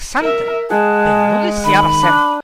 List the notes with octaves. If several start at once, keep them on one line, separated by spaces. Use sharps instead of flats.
A#4 E5
G#3 G#4 F#5 A5
D#3 B5
D4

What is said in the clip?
santa, pero no deseaba ser